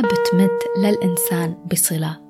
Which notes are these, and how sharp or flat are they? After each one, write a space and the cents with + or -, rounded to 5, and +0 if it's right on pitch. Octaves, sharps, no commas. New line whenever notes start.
A#4 +25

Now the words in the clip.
بتمد للإنسان بصلة